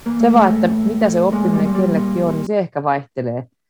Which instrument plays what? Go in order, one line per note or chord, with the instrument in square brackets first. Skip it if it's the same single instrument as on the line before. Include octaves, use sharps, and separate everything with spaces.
[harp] E3 A#3
A3
A2 G#3
A3
A2
A2
A#2 G#3
G3
A#2
G3
A#2
A#2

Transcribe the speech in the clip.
Se vaan, että mitä se oppiminen kellekin on, niin se ehkä vaihtelee.